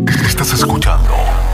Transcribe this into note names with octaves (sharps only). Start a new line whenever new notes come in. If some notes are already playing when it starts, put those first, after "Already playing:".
Already playing: A#2 F3 A3 C4 F#4
C#3 A3 D#4 A4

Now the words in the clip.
Estás escuchando